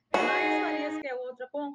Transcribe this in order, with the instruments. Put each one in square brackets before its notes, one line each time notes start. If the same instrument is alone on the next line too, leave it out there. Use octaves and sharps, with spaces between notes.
[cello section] D#4 [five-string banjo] F#4 [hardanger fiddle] G#4